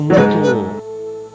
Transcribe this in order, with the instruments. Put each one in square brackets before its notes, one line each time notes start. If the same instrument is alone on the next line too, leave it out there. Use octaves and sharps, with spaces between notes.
[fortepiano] F#3 [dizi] D5
[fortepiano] G#2 G#3 [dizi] B4
[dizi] B4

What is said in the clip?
muito